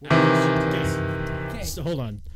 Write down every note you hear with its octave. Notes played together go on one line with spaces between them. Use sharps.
C3 D#3 E3